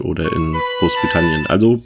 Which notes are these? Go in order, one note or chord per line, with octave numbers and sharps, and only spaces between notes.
C#6
B4 B5
A5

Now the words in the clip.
oder in Großbritannien. Also